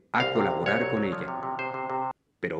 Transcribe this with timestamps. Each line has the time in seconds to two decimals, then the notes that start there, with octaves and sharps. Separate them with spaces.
0.20 C2 F5
0.36 C3
0.51 C2
0.66 C2 C#5
0.81 F#3
0.97 F#3
1.12 F3
1.28 C3
1.43 C3
1.59 C3 C5
1.74 C3
1.90 C3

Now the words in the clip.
a colaborar con ella. Pero